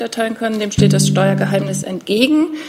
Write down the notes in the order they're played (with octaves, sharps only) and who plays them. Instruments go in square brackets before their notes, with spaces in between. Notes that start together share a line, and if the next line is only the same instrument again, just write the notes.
[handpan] D3 G3 C4 E4